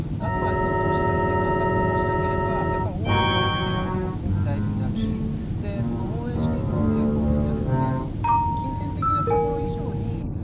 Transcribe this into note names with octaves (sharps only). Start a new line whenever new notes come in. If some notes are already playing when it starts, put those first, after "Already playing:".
E2 F#3 E5 A#5
A1 F#3 G5 A#5 C#6
G2
G#2
A3
A#2
D#2
D2
D2
C3
A#5 D6
E6
A#4 G#5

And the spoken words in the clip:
あくまでその投資するっていう感覚を持ちたければやっぱり応援するっていうこともすごく大事になるしでその応援していくっていうことにはですねその的なところ以上に